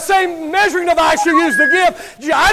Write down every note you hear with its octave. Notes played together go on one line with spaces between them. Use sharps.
G#5
G6
C#6
G#5
G#6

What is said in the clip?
same measuring device you use to give. I